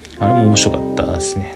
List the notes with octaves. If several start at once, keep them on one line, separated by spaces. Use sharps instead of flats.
F2 C3 G3 F4
D#4
G4